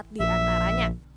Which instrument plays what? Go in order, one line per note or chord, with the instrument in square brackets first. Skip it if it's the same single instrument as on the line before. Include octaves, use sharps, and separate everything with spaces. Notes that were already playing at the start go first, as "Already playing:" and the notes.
[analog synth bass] A#1 [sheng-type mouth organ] E5